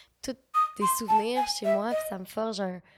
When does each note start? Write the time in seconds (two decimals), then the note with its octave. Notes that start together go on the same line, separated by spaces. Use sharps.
0.55 D#6
0.82 C6
1.09 A5
1.36 G#5
1.64 E5
1.91 D#5